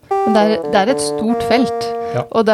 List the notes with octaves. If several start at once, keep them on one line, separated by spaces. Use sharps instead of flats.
G4
E3
D3
D3
A#3